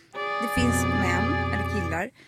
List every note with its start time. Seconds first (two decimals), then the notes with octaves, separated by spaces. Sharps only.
0.16 G#4 D5
0.57 F2 B2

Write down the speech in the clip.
det finns män eller killar